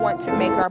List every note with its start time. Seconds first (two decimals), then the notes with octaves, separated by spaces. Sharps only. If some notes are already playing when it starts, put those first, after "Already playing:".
Already playing: C3 C4 F4
0.27 E3 A3 C4 A4
0.44 A4